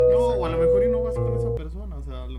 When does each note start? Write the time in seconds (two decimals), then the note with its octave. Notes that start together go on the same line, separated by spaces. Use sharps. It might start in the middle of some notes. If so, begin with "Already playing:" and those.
Already playing: B2 D#5
0.47 B2 E5
1.16 A#2